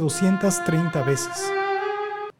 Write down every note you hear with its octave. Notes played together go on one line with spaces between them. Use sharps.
F4
F4
F4
G4
G#4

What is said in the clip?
230 veces.